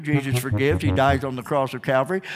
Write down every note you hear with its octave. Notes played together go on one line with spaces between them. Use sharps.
C#3
B2
G#2
F#2
G#2
F#2
F2